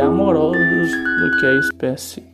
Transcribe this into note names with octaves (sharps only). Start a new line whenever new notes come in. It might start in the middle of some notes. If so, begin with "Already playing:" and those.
Already playing: C4 E4 G#4
A6
G#6
F#6
G#6
F#6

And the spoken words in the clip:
amorosos do que a espécie